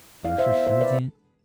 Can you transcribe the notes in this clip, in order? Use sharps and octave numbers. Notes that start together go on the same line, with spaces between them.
E4 D5 F5
C5 E5
B3
C5 E5
E4 B4 D5